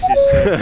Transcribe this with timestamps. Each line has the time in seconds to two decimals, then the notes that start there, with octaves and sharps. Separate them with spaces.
0.03 F#5
0.09 G5
0.15 C#5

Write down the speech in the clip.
siis äh,